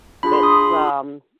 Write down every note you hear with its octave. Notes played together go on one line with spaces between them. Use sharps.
D4 F4 G#4 B5
C6
D#6